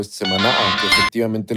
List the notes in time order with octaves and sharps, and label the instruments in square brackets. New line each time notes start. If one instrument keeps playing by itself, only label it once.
[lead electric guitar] F#5
G#3 F5
G#3 C#5
D4
[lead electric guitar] F4 C5 [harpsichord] C6